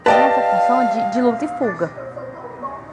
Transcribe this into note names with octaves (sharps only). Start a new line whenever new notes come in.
G4 B4 D5 D#5 F5 A5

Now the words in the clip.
tem essa função de, de luta e fuga.